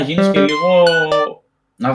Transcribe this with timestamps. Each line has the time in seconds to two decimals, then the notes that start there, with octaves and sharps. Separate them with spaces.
0.18 G3
0.36 G3
0.49 C6
0.87 F#6
1.12 D5